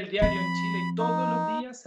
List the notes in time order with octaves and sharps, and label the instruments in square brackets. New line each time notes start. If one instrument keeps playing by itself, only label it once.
[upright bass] F3 C4 [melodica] B5
[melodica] D#4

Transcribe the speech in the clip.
el diario en Chile y todos los días